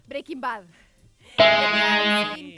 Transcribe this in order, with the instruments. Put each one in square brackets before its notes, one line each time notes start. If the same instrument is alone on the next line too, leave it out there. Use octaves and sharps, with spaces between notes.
[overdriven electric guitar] G#3 [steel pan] E5